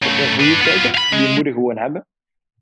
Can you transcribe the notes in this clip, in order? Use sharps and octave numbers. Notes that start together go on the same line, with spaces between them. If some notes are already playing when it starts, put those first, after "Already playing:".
C#3 A3
D4 B4
B3 F4
F5 B5
G#3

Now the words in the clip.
Dat zijn goede suikers, die moeten gewoon hebben.